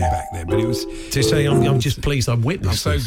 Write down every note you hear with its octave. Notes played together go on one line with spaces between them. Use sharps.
D#5 F#5 G5 A5
E4 F4 G4 C5 G#5 B5
F#2 A2 C#3 E4 A4
F3 G#3 A#3 F4 G4 F5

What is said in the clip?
him back there. But it was. To say I'm, I'm just pleased I've I'm witnessed so this.